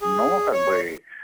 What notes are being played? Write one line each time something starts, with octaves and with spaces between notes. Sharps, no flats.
G#4
C#5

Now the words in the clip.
но как бы,